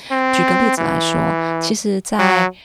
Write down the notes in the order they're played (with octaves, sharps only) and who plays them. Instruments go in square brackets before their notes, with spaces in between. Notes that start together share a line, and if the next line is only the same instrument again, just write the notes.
[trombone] C4
E3
F#3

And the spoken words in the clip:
举个例子来说，其实，在